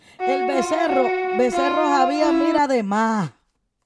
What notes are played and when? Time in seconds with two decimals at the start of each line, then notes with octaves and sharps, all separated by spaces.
0.20 F#4
0.52 F4
0.86 F#4
1.53 F4
2.19 E4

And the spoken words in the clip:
El becerro, becerros había, mira, de más.